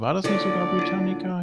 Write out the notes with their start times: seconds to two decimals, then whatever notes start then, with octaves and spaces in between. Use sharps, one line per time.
0.24 A#2 D3 F#3 E4 D5
0.79 E4 F4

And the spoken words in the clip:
War das nicht sogar Britannica?